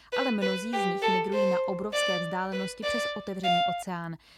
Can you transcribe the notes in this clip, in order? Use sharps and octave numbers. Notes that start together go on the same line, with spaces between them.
B4
B4
G4
A4
C5
D5
B4
D5
F5